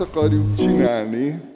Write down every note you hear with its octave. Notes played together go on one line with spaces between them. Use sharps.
G#2
F#3 B3 D#4 F#4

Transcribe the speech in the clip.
akarjuk csinálni,